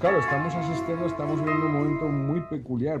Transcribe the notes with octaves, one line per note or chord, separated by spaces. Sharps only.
C#4 A4 E5
F4
E4
D#5 E5 C6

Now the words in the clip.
claro, estamos asistiendo, estamos viendo un momento muy peculiar,